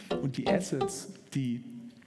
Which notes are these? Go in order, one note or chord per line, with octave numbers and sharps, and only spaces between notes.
E2 F4
C3 D#3 G3 A#3
G4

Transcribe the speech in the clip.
Und die Assets, die